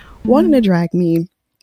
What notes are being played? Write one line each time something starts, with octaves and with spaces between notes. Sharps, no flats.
A3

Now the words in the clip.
wanting to drag me